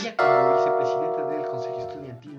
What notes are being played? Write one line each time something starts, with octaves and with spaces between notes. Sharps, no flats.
F#4 A#4 D5 E5 F5